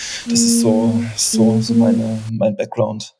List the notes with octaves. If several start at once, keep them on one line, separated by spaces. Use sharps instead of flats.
A#3
A3
A#3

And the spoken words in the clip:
Das ist so, so, so meine, mein Background.